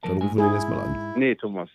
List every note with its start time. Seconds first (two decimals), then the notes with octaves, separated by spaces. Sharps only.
0.03 F3 A#4 A5
0.21 A2 G#3 G#5
0.38 G#2 E4 G#4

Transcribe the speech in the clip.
dann rufen wir den jetzt mal an. Nee, Thomas,